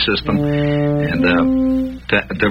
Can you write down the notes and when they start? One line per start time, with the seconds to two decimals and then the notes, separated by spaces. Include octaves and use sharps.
0.25 D3
1.12 C4